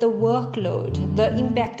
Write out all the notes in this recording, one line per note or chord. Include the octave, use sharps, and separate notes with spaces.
C3
A#2
F2 D3
A1 A3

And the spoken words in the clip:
the workload, the impact